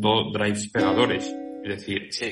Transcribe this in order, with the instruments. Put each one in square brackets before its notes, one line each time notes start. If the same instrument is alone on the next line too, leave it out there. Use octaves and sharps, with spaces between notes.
[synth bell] C#4 D#4 B4 C#5 F#5